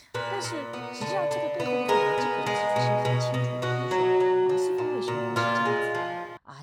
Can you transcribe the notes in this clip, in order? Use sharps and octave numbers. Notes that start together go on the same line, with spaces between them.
A#2 B4
A#2
B3
D3
D3
B3
G#3 A#4
B3
G#3
B2
B2
B2
B2 F#4
F#3
F#3
F3
A#2
A#2
A#2 F4
G#3
F3